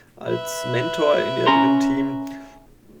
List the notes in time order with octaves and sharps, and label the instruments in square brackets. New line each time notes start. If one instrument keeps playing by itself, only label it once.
[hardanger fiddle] B4 E5
[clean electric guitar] C#4 A#5 C6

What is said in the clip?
als Mentor in irgendeinem Team.